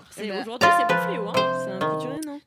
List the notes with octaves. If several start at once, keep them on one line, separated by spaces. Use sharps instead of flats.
F4 D5 A#5
F3 B4
C3 C5
D#3